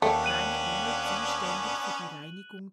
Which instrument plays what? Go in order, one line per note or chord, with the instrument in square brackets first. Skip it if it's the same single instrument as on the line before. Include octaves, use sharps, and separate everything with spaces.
[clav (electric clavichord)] D#2 [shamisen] A3 [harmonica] B3 C#4 D4
[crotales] F#6 D#7 F#7